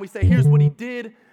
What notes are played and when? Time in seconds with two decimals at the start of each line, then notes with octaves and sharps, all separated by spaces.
0.22 F#2
0.30 F3
0.37 C3
0.44 D3